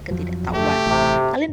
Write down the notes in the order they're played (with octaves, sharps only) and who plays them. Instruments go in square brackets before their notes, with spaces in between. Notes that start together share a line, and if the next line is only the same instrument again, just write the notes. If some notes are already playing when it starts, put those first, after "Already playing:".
[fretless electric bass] F2 F3 F#3
[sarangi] A3 [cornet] G4
[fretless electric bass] A1 A2 [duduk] C3